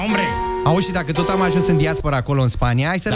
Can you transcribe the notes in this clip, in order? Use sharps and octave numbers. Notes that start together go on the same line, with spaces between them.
A#3 F#4 A#4 A#5
D4 F#4 G4 B4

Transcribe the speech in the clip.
hombre. Auzi, și dacă tot am ajuns în diaspora acolo în Spania, hai să da.